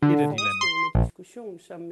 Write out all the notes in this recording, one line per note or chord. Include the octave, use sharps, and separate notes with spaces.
D3
D#6
C6
A#1